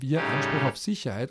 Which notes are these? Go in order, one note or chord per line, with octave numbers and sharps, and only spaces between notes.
A2 C#3 G3 C#4 D#4 G4